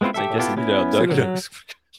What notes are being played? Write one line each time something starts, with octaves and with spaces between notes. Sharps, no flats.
G#3 B3 C4 E4 F4
G4 A4 E5
B3 E4 F4 G4 A4
B3 C#4 E4
F#3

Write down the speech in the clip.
Je 5 comprends, piastres et demi de hot dog.